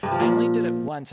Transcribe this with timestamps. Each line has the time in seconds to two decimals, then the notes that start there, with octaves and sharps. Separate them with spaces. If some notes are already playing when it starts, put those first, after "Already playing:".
0.03 G2
0.11 F3
0.20 A#2